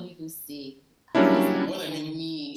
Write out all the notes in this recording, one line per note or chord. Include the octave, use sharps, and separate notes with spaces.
F#3 G3 A#3 C#4 D4 E4